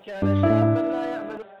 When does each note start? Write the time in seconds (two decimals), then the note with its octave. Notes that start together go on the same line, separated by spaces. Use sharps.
0.22 G2 D4
0.43 E4
0.50 A2
0.62 E4